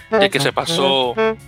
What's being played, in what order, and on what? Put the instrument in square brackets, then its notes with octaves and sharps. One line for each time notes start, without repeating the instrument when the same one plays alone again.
[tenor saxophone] A3
G3
C#3
E3
F#3
A3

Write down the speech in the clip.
de que se pasó